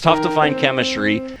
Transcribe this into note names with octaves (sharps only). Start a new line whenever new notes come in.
D#3 A#4
C4